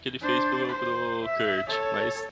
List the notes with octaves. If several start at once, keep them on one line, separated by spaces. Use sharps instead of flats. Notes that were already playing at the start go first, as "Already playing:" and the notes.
D4 C5
C5
E5
A4 C#5